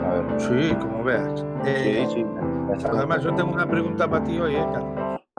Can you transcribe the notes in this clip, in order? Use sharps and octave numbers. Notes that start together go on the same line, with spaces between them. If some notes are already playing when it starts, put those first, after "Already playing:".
Already playing: E2 C3 A3 D4 C5
C2 C3 A3 D4
C2 C3 G3 E4
D3 G3 D4
C3 A3 C4 G4
E3 A3 D4 C5
E2 C3 E3
D3 C4 E4
D3 G3 C4 E4 A4
G2 E3 A3
D2 C3 A3
D3 G3 C4 G4 E5
G3 C4 A4 C5 E5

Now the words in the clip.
A ver. Sí, como veas. Eh, Sí, sí. me salgo además, yo tengo una pregunta para ti hoy, ¿eh, Carlos?